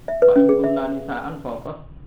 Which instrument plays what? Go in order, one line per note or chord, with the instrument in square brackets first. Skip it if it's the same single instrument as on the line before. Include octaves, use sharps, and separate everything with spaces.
[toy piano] E5
B4
C#4
G#4
E5